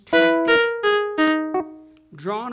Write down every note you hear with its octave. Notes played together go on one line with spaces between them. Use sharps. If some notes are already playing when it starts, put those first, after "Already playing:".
E4 B4
A#4
G#4
D#4
F#4